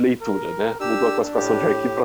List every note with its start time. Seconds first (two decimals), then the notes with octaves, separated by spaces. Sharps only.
0.21 A#4
0.80 D4 G4 E6
1.36 A2 G4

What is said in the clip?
leitura, né? Mudou a classificação de arquivo para